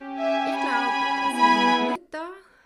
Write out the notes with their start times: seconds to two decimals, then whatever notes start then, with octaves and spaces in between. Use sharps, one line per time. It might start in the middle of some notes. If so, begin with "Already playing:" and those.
Already playing: C#4 G4
0.18 E5 G#5
0.57 G#5 B5
1.35 B3 E4 G#4 G#5 B5